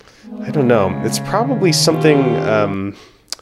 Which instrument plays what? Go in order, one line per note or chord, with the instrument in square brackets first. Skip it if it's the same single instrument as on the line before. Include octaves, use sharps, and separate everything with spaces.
[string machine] G#3 A3 B3
[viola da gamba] C#3
[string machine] D#3 C#4
[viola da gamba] B2 F4 G4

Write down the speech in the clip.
I don't know. It's probably something um,